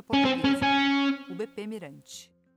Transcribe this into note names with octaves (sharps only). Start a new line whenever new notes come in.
C#4
C4
C#4
C#4